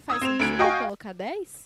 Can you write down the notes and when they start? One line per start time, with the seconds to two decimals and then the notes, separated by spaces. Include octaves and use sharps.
0.10 D#6 E6 G#6
0.21 C4 E7 F7
0.39 D2 D3 G#6 D7
0.59 F#4 D#5 F5 G5 G#5 C#6